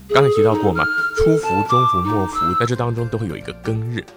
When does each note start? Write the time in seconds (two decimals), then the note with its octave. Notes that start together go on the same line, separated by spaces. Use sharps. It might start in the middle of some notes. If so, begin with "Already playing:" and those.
0.10 G#4
0.35 A4
0.51 D#4
0.75 F6
1.17 A4
1.43 A5
1.69 D6
2.04 D#4
2.34 E6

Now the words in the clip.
刚才提到过嘛，初伏、中伏、末伏，在这当中都会有一个庚日。